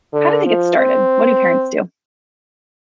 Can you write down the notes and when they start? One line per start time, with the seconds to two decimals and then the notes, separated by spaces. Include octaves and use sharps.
0.13 D3
0.46 F3
0.77 C4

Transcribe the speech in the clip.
how do they get started? What do parents do